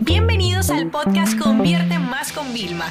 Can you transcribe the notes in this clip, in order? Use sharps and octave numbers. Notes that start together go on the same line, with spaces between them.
F2
A2
G2
F2
D3
E3
G3
A3
A3
G3
F3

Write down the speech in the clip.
Bienvenidos al podcast Convierte Más con Vilma.